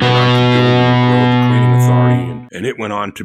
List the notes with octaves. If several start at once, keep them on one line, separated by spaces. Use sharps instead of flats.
B2 B3